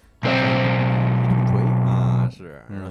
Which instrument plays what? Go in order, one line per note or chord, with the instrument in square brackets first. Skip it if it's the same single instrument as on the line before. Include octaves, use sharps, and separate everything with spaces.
[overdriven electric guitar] B1 C4